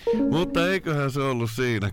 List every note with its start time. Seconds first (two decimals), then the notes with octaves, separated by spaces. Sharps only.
0.07 A#4
0.13 A3
0.19 C#4